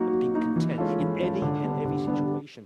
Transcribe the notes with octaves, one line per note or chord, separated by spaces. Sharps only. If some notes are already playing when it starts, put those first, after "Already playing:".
Already playing: F#3 A#3 D#4 F#4
F#3
A#3 D#4 F#4
E3
G#3 C#4 F4 A4
E3
G#3 C#4 F4 A4
D3
G3 B3 D4
D3
G3 B3 D4